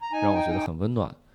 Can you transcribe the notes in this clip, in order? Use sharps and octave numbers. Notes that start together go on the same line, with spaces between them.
A#5
D#4 G#5
G#5
G5
D#4
G5